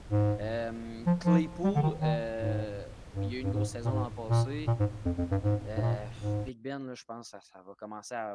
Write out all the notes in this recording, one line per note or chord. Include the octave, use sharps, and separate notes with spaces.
G#2
F3
F3
G3
D3
D#3
D#3
G#2
G2
G2
G#2
A#2
G#2
A#2
A#2
G#2
F2
F2
G2
G#2
G#2
A#2
G#2